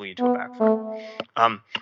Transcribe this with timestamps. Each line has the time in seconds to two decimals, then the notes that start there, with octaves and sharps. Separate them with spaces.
0.20 B3
0.60 A3